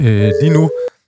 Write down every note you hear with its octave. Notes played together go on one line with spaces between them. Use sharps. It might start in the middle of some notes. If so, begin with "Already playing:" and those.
G#4 A4 D5
B4